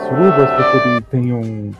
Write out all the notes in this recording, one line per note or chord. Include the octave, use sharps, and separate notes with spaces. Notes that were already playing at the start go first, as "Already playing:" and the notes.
Already playing: D2 C3 F#3 A3
E5
D5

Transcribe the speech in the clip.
surubas porque ele tem um.